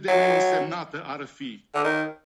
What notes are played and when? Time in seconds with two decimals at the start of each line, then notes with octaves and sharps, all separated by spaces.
0.08 F#3
1.75 D3
1.84 D#3